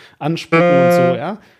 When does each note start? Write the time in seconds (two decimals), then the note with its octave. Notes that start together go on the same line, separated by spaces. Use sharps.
0.53 E3
0.61 F3